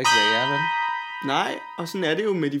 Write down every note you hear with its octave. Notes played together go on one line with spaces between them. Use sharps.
A#5 B5 D#6 G6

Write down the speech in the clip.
ikke værre, vel? Nej, og sådan er det jo med de